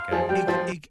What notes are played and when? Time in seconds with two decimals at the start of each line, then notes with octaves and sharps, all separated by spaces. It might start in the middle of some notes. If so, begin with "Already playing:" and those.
Already playing: F5
0.11 F3 G#4
0.29 G3 G5
0.47 F3 C5